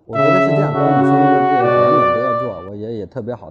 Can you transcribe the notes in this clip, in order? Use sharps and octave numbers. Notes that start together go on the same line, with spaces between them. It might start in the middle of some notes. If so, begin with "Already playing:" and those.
C#3 E5
D3
C#3 F#4
F#4
B2 D5